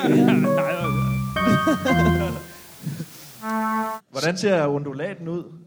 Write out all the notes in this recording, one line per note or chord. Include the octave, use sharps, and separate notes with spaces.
B2 D3 D#3 G3
C#5
C2 D6
F#2 D#5 C#6 G6
E2 F4 C6 G6
A3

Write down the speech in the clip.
ja. Hvordan ser undulaten ud?